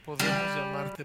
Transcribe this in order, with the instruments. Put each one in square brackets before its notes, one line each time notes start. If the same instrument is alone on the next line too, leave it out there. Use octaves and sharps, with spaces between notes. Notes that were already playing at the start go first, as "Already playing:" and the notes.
[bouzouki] G3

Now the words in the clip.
podemos llamarte